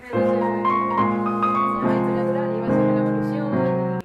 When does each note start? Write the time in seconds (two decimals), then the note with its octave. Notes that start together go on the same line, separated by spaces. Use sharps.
0.13 A#2 G#3 C5
0.41 A#5
0.65 C6
0.70 C#6
0.90 A#5
0.97 A#2 G#3 C6
1.26 D#6
1.42 D#6
1.55 C#6
1.82 C3 F3 G#3
2.67 C3 D#3 G#3
3.52 C3 F#3